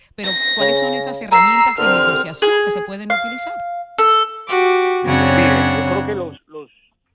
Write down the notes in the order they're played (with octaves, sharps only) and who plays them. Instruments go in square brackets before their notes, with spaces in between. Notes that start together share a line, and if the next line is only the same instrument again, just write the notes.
[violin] A#6
[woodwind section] C#3
[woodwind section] A#5 [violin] E6 C7
[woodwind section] C2 G2 D3 [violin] C4 F6
[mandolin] G#4
F5
A4
[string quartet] F#4 G4 D6
F#2 C#3 C4 D4 C#5 F#5